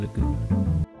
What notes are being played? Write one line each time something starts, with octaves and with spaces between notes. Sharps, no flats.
C#2 F3 D4
A1
F#2 G3 A3 C4
G#1 E2 D3 E3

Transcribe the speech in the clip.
lagoon.